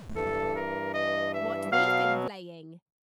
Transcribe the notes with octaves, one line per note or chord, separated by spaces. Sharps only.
G2 E3 A4
A#4
D#5
E5
B2 F#3 F5